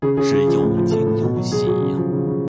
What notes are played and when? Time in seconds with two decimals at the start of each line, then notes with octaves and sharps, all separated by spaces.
0.02 C#3 G#4
0.17 C#3 G#4
0.32 C#3 G#4
0.47 F3
0.62 A2
0.77 F3
0.91 F3 A4
1.07 A2
1.22 B2
1.36 F#3
1.52 B2 G#4
1.66 F#3 G#4
1.81 C#3
1.96 F3
2.11 C#3
2.26 C#3